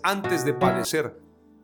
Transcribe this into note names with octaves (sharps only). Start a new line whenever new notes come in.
B2 F#4
F#3 C#4 E4